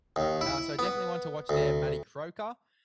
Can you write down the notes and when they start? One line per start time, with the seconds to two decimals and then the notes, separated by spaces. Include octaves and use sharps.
0.16 D#2
0.41 E4
0.79 B3
1.49 D2